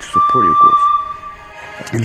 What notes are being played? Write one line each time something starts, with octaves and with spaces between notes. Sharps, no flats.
D6